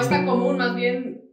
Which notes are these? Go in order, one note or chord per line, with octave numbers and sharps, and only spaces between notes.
F#3 D7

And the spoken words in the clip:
es tan común, más bien...